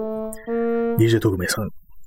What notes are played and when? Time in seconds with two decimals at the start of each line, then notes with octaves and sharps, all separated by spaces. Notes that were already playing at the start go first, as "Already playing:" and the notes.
Already playing: A3
0.48 A#3